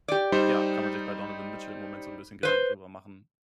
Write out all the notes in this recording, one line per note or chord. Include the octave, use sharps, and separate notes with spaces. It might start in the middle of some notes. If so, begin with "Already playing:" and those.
G4 D5
G3 D#4 C5
B4 C5